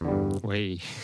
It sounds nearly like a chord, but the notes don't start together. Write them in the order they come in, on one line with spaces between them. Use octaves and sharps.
E2 D3 G3 G2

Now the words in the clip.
Oui.